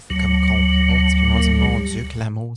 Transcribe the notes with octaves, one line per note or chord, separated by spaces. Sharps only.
D2 F#3